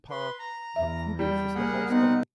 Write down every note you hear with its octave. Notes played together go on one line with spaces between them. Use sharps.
B4 C6
A#5
E2 E5
G3 G5
A#3 G#4 F#5
B3 C4 D#4 F#5